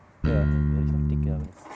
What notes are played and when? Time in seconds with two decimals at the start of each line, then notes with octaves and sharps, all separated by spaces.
0.24 D2